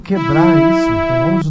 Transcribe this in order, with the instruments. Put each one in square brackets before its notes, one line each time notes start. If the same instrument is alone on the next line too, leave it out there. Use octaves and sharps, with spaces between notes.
[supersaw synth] E4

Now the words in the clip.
quebrar isso, então, vamos